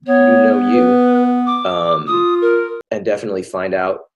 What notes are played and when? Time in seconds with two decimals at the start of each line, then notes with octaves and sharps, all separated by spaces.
0.06 B3 C#5
0.72 B4
1.46 D6
2.06 F4 D#6
2.41 A#4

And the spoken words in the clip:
you know you, um, and definitely find out